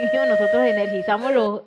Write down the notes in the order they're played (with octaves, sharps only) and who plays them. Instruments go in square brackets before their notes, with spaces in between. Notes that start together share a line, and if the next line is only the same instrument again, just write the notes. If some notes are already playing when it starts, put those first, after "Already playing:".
Already playing: [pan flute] D#5
C#5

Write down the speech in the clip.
mismo nosotros energizamos los